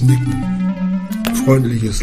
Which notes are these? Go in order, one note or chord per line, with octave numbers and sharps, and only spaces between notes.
D4
C4
F#3
F#3
G3
F#3
G3
A3
A#3
C4